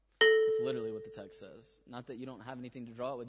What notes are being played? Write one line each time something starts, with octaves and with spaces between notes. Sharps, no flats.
A4 A#6 G7